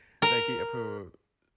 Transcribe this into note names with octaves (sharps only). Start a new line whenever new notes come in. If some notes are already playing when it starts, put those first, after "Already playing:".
A#4